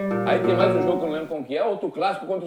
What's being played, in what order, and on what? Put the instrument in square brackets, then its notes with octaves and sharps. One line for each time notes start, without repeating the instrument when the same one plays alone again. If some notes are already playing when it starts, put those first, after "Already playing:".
Already playing: [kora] G3
A#2
F#3
A#2
F#3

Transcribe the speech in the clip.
Aí tem mais um jogo que eu não lembro com que é, outro clássico contra